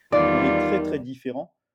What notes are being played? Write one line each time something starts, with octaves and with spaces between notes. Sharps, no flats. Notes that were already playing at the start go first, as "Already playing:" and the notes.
E2 D#3 G3 F4 D5